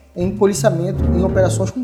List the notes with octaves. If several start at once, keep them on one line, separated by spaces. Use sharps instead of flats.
A#2 G#3
C#3
G#1 D#2 A#2 C#3 E3
A2 F#3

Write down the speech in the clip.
em policiamento, em operações com